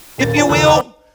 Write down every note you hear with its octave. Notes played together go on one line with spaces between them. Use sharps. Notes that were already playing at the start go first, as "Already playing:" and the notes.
D#1 A#3 C#4 A6
F4 C#5 D5 G#5 A5
F#1 D#2 A4 A#5 E6 F#6
F#5 G5 B5 D6